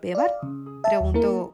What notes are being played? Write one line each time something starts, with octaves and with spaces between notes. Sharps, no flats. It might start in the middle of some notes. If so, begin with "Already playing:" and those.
D5 F5
C#3
E5 A5
D#2
A#3 E4 A#4